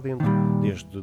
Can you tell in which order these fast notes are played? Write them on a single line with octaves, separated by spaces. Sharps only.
D#3 A#2 G3